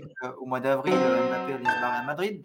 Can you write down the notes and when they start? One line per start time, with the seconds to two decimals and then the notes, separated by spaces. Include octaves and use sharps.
0.87 F#3 C4
1.65 A5 G6